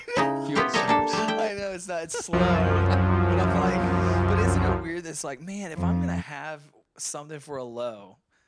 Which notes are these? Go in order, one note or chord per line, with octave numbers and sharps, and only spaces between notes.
C#3 D#4 E4
B3 E4 F4 G4 G5
G3 A4 A#4 C#5 D#5 E5
A#3 D4 A4
G3 A3
E4 G5
C2 F#2 F3
F2